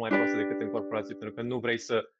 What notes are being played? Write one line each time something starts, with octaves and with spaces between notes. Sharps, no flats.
D4 G4 B4 D5